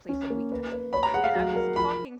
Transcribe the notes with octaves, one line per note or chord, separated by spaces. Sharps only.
C#4
A#3
B4
B4
C#5 B5
A#5
G#4 F#5
F5
F#3
A#4
F3 B5